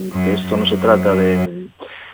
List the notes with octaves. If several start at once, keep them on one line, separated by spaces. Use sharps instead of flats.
F#2
F#2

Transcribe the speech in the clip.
que esto no se trata de